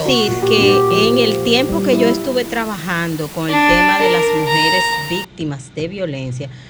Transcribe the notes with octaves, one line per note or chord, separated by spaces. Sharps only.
F#4
A#2
G4
G4
F3
G3
E4
D4
A#4
A#5